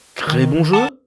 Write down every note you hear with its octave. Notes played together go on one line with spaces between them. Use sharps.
D#3
A#4 B4 F#5 A5 D6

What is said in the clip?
très bon jeu.